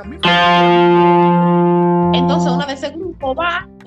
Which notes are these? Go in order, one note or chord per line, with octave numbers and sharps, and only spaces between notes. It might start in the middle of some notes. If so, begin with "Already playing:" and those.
F3 F4